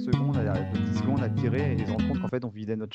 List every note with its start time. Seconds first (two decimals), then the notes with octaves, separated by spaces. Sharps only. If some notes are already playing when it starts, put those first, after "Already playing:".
Already playing: G#3 B3
0.13 C#3
0.33 F#2
0.54 F#2
0.74 G#2 F#3 A#3
0.95 G#2
1.17 G#2
1.37 C#3
1.58 F#2
1.78 F#2
1.88 A#3
1.98 E2 G#3 B3
2.14 F#3